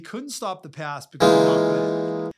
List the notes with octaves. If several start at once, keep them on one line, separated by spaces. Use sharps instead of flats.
E3 G#3 A#3 D#4 F4